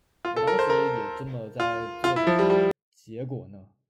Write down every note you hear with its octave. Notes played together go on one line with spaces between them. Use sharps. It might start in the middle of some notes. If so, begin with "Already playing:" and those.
F4
A4
A#4
C5
A#4
F4
F4
E4
F3
G3
G3